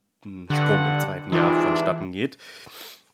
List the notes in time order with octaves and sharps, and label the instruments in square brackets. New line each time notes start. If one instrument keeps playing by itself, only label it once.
[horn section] G2 F#5 [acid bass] D3
[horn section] G#2 C3 D4 [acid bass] E3 [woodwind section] D#4 F4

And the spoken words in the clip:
ein Sprung im zweiten Jahr vonstatten geht.